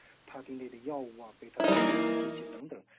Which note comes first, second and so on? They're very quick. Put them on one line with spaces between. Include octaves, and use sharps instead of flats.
E4 D#4 G3 E3 A#3